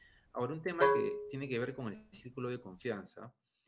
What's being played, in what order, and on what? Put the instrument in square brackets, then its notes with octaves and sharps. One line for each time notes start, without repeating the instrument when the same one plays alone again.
[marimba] G#4 C#5 B5 C#6 G#6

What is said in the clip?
Ahora, un tema que tiene que ver con el círculo de confianza